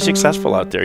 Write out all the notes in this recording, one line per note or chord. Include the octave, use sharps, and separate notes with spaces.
G3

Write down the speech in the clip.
successful out there.